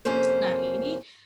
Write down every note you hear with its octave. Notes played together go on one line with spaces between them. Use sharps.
F2 C3 A#3 C#4 C5